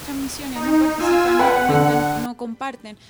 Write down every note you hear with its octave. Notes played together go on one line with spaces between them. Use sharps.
D#4
F4 G#5 E6
B4 F#5 G5 B5
D3 A4